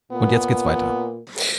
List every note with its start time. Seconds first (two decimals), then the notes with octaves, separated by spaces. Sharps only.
0.12 A#2 B3